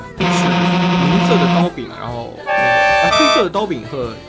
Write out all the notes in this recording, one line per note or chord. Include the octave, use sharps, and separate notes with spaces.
F3 F#3
C#5 D5 G5 A5
A3 D#5 E5 D6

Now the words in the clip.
是银色的刀柄，然后那个呃黑色的刀柄和